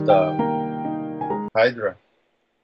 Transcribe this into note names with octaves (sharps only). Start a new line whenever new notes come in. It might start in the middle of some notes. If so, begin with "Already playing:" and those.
Already playing: D#3 G3
G5
A#3 A#5
D#4
G#5
G#3 A#5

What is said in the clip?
da Hydra.